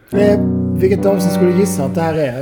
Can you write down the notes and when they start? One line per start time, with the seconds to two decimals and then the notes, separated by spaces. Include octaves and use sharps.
0.12 F#2 B2
0.98 G2 F#3 G3